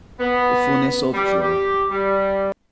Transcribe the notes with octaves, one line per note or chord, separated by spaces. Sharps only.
B3
G3
G4
G3